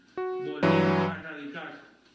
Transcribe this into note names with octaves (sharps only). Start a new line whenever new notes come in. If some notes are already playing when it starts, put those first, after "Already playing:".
F#4
G2 E3 F#3